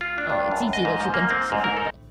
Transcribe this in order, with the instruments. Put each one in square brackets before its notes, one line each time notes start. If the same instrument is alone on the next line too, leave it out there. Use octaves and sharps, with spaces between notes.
[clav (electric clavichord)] F4
D4
G2
F#2
D#5
G#2
F3
A#3
C4
G#2
A#4
A4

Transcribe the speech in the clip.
呃积极的去跟讲师互动，